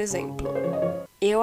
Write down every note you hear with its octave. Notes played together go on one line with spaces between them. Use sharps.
C#3
C#3
C#3 C#5
C5
F3 C#5
D#5
F3 C#5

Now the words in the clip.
exemplo, eu